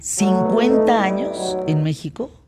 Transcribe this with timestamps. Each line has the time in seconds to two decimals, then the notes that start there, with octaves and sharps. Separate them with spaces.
0.19 F#3 A3
0.45 B3
0.57 A3
0.70 D#4
0.95 G3 E4
1.34 F#3 D#4